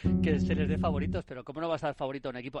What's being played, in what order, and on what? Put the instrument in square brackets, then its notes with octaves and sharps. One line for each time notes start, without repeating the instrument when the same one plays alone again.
[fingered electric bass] G1 F2 D3 F#3